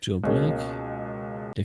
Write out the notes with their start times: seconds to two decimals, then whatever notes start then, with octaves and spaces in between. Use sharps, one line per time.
0.24 C#2 B2 A#3 C#4 G#4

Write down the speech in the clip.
Joe Black. Der